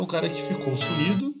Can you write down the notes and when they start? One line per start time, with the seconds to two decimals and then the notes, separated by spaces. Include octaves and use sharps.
0.18 D3 G#4 C#5
0.81 A#2 E5